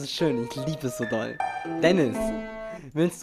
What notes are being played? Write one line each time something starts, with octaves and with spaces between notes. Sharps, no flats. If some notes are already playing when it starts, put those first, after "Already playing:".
A#4
D#5
A6
G5
E3
C4
A3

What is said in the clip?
ist schön. Ich liebe es so doll. Dennis, willst